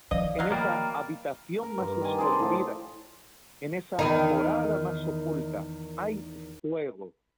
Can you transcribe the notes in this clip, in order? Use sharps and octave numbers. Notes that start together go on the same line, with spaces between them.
D#3 F3 D5 D#5 F5
F#3 D#5 F5
A#3 G5 B5 A6
A#4
G2
D#3 D5 G#5
G#4 C5 D5 A5
A2 F3
E2 D#3 D#4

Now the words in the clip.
en esa habitación más escondida, en esa morada más oculta, hay fuego,